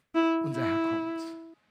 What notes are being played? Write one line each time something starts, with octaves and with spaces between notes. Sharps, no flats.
E4
E4